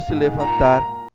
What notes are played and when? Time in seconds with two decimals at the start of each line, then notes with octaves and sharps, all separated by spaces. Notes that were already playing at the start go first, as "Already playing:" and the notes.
Already playing: F5
0.10 G#2 G#3
0.40 A#2 A#3 A#5
0.57 A#5